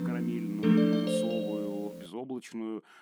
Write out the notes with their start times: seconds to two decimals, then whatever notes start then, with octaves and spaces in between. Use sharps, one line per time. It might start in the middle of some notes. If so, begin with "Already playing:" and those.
Already playing: F3 B3 D4 B4
0.63 F3 A3 D4 A4
0.77 D5
0.93 D5
1.07 C5
1.30 C5